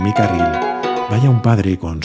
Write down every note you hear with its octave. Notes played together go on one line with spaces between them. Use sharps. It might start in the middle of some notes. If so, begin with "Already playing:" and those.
Already playing: B3
F5
F#3
F5
B3
G#4
B3 F#4
B4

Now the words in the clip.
mi carril vaya un padre con